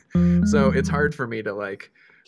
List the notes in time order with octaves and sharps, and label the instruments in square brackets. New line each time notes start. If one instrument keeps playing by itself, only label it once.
[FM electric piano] E2 [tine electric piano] F3
[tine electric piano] G#3
[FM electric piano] E3 G3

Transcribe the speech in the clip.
so it's hard for me to like